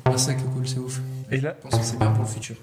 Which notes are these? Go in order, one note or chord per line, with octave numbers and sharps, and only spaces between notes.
C3
A#2
A2